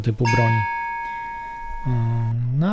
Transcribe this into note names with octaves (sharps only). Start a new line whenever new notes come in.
A#5 G#6 C#7 D#7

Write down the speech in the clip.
typu broni. No